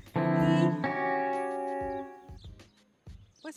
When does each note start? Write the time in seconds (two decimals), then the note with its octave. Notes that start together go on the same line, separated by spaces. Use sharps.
0.16 D3 E3 F3 C4 E4
0.84 C#4 F#4 G4